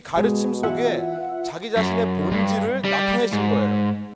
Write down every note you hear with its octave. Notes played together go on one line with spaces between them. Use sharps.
B2 G#3
E3 F4 E5 F#5
F#2
G2
G3
G#2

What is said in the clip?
가르침 속에 자기 자신의 본질을 나타내신 거예요.